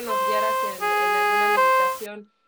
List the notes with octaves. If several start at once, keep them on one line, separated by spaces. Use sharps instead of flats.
C5
G#4
C5